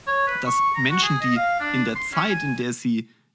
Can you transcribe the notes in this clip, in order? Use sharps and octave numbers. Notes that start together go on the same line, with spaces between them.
C#5
B4
C#6
A#5
F#4
G#4
D#5
F5
D4
C6
C#4
G#5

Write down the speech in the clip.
dass Menschen, die in der Zeit, in der sie,